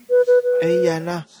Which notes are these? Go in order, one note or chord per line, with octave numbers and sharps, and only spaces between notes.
B4
B4
B4